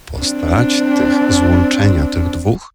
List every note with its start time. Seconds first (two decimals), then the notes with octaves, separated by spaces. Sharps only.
0.19 C4 D4